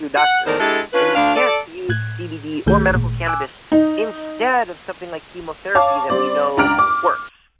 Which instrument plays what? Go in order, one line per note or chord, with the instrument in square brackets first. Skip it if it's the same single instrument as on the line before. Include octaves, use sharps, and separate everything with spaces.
[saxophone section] F#5
E2 A2 D#3 A#4 C5 D5
G#3 D4 E4 G4 A4
C#4 D4 F4 B4
D2 D4 F5
A4 D5
[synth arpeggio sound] A2 F#6 G#6
C2 D#3 A3 G#4 G6
G#1 A#2
G#5 D6 E6 F#6
[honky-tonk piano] D#4
C#5 F5 A5 D6
G3 C4 D5
C#2 D4 D5 A#5 F6 D7
D6